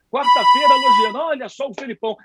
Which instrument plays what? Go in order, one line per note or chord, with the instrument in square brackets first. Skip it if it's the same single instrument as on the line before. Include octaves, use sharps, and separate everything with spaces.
[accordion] B5